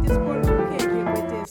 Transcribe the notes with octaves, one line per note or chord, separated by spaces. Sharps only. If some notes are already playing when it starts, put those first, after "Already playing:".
Already playing: A2
D2 B4
D3
A4
G3
A4
F3 G4
F3
F4
F3
F2 E4